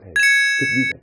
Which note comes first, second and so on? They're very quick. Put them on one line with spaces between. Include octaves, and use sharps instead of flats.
G#6 E7 C#7